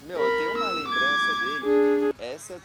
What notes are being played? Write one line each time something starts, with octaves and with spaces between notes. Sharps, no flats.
A#4 B5
E6
D6 G#6
D4 G#4